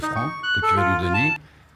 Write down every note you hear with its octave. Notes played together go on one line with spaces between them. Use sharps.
D#4
C#6
F#6
A4
F4
F4
A5